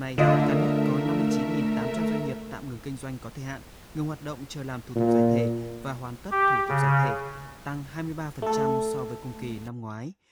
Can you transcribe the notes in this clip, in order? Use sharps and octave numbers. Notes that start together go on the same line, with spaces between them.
D3 A3 D4 F4 A#4 D#5 E5
A#2
G4
C#3
A3 A4